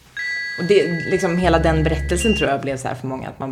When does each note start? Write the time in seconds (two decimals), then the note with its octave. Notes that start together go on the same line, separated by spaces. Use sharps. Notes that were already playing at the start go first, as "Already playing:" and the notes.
0.17 G#6 B6
1.43 C#2
2.21 F7